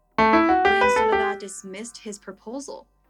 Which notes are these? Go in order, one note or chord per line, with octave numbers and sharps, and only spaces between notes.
A3
E4
F#4
G4
B4
A4
G4